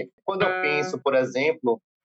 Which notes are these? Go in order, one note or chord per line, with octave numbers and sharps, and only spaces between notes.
F#3